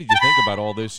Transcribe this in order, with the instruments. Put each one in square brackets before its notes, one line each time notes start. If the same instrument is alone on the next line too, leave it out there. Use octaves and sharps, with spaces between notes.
[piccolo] A5
G5
B5